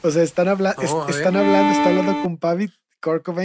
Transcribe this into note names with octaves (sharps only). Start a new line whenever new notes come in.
D4 A4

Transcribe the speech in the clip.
O sea, están, hablando están hablando, está hablando con Pavit, Kurt